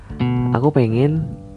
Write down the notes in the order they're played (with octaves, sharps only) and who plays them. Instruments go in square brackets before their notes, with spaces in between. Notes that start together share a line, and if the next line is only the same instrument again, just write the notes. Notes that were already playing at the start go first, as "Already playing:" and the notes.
[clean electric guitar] B2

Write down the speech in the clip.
aku pengen,